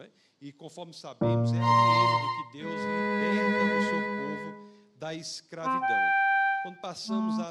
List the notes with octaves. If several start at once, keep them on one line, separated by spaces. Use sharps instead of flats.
A#2
A#5 C6
G#3 B4
C4
G5
A3